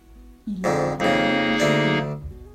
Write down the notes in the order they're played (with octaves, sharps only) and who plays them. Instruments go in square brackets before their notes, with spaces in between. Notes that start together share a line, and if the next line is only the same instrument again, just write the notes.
[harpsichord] F2 G#2 D3
[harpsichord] F2 C#3 [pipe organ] A#3 D#4 G#4
[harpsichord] D2 D4